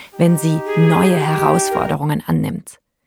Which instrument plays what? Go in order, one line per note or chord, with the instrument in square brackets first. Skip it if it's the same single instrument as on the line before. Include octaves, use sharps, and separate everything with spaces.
[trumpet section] D#4 G4
[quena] G#4
[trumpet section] D#4 G4
[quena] A#4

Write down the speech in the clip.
wenn sie neue Herausforderungen annimmt.